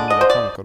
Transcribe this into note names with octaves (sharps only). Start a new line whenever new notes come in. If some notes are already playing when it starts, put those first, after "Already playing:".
Already playing: D3 G#3 D4
D#5
C5
D5